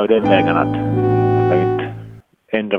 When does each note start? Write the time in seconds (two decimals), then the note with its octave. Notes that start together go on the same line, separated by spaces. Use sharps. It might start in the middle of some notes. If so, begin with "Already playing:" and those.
0.22 A1 B3 D4 G5
0.94 F#4